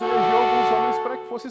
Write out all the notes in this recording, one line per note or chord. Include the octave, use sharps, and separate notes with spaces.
F#4 A4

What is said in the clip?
elegeu alguns homens para que fossem